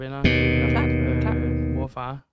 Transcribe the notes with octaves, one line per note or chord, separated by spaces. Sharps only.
D#2 B2